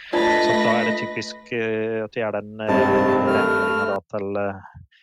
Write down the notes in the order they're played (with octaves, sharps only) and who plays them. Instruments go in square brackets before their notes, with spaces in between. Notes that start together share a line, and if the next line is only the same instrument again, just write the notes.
[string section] A3 D#5 A#6 [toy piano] D4 F4 D5 [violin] B4 [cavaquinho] A5
[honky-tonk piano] G2 [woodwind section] C3 D#3 C4 [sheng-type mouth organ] A5
[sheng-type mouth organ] A3 F6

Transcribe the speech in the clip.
Så da er det typisk eh, at vi gjør den eh, rengjøringa til eh,